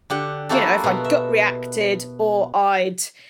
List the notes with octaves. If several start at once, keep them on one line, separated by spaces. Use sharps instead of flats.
D3 G4 F#5
A#3 E4 F#4 G4 A4
B2 F#4
E5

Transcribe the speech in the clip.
you know, if I'd gut reacted or I'd